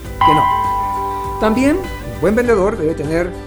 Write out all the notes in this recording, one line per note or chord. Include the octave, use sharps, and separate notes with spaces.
G5 B5 C6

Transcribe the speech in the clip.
que no. También un buen vendedor debe tener